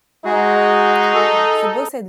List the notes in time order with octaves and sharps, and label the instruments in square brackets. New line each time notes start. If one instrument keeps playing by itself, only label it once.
[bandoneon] G#3 F#4 G#4 [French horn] D#4
[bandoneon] A4